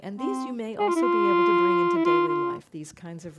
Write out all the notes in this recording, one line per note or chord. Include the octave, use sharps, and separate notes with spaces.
C4
G#4
F4
E4
F4
E4
F4
F4